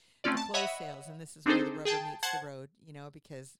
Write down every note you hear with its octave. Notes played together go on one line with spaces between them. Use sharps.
A3 C4 C#4 F4 D5
A5
C#5 D#5 E5 F#5 B5
C4 D4 D#4 G#4 A4 C5
G#4 G5 A5
C5 F#5 A5 G#6